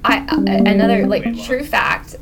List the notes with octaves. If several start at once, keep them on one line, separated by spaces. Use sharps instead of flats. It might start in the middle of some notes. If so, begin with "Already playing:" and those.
C#4
D#4
G3 C#4
A#3
C#4
C4
A#3